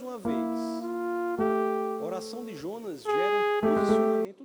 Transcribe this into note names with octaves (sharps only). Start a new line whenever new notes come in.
A#3 E4
F4
A3 G4
G#4
A3 G4
G#3
A3